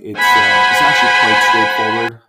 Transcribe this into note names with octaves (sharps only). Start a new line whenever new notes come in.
C5 F#5 G#5 B5